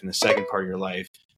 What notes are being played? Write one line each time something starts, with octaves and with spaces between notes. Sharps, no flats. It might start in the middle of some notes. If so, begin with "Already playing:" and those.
E4
C#5
B4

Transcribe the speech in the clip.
and the second part of your life.